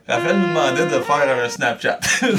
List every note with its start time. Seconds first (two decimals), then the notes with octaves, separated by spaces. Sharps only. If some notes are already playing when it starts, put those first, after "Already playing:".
0.13 F4
1.05 A#4